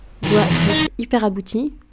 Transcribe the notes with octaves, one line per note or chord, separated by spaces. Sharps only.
D#3 F3
E2
D#4